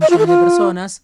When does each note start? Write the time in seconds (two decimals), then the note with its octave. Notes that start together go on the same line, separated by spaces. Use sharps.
0.02 D#5
0.10 F4
0.18 A4
0.27 F4